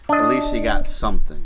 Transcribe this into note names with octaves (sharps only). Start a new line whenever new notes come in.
D4 D#5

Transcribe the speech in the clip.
at least you got something.